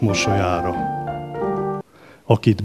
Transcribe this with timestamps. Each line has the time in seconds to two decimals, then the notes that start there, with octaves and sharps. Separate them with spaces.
0.09 F3 C4 D5
0.25 G5
0.31 F5
0.53 G5
0.74 D3 F3 A#3 D4 G5
1.07 F5
1.34 A#4
1.40 D3 G3 D4 G4
1.58 G4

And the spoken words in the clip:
mosolyára. Akit